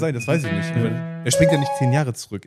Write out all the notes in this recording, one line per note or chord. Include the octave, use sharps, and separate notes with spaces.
D#7
E3
C#5
G#5